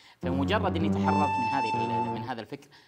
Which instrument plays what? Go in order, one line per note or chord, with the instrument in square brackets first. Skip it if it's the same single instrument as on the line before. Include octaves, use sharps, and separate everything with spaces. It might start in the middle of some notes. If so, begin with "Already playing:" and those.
[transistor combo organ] F2
F#2
F#2
G2
[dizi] A5
[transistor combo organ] A#2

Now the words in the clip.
فمجرد أني تحررت من هذه من هذا الفكر